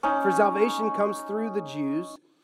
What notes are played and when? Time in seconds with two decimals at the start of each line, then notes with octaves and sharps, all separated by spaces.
0.03 C#4 D#4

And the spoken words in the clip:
For salvation comes through the Jews.